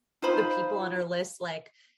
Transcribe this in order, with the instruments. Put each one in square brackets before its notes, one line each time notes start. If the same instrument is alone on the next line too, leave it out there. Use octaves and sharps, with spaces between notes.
[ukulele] D#4 F4 C5 B5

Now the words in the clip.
the people on our list like